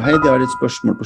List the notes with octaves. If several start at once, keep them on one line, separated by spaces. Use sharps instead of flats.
F6
D#6
B5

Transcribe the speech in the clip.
Heidi har et spørsmål på